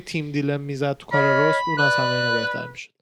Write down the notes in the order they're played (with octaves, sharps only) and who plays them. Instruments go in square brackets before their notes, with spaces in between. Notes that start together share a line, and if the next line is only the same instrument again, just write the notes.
[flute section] C#5 D#5 F6 [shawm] B5
[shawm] B4 [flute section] D5 B5 [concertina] F#6